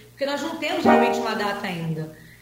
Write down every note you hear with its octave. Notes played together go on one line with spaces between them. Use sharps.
A#3 G4 A#4 D#5 F#5